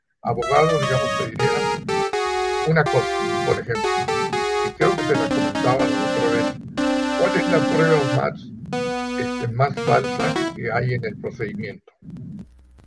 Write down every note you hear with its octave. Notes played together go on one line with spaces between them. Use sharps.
E5
D#5
D5
C#5 D#5
G#4 A#4
G4 A4
F#4 G#4
F4 G4
A4
F#4 G#4
G4 A4
F#4 G#4
F4 G4
D#4 F4
C#4 D#4
C4 D4
C#4 D#4
C4 D4
C4 D4
B3
A#3
B3
B3
A#3 C4
E4 F#4